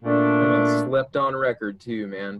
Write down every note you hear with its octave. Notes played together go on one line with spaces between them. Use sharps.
A#2 A3 D4